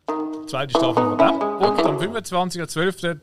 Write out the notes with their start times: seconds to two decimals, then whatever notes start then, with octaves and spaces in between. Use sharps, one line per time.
0.08 D#3
0.75 E3
0.97 B3 D#4
1.19 C#4 E4
1.41 G#3
1.63 G#3
1.78 E3
1.85 F#3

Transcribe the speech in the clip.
zweite Staffel von dem. Und Okay. am 25.12.